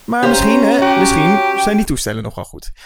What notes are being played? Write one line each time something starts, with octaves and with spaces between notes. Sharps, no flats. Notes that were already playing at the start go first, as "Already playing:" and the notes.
C#4 G4 C5 F5 A#5
F#4 G4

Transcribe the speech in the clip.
Maar misschien, hè, misschien zijn die toestellen nog wel goed.